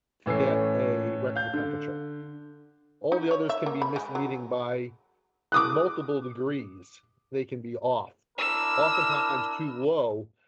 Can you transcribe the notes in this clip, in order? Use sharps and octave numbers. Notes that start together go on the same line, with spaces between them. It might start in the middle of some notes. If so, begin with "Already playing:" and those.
A2 E3 A3 C#4 C7
F5 G6
D3
D#4
C#5
E5
A#3
B5
G#3
F#3
D6 D#6 F#6
D4 E4 A#4 E6